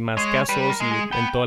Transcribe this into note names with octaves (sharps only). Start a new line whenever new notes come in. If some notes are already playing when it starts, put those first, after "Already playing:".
G#3 C#5
G3 B4
A#4
G#3
G#4
B3 G5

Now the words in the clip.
más casos y en toda